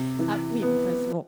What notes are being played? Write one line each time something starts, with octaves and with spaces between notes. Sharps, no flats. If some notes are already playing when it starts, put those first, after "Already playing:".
Already playing: C3
E3
B3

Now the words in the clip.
Ah oui, mais enfin, bon,